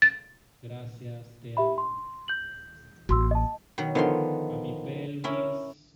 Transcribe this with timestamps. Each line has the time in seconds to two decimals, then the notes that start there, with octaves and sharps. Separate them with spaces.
0.02 A6
1.57 G4 E5 B5
1.78 C6
2.28 G6 F#7
3.09 A1 A#3 F#4 C6 E6
3.31 D#5 A5
3.78 B2 D#3 F#3
3.95 D3 D#3 F3 B3 F5 C6
5.24 C#4 E4 A#4